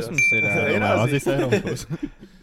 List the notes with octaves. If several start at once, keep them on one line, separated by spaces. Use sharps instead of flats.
D7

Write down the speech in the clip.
Kas mums ir, Ir Āzijas Eiropas.